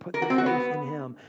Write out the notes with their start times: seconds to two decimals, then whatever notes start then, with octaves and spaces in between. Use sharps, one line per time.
0.14 A#4
0.22 F#4
0.30 C4
0.38 F#4
0.46 B3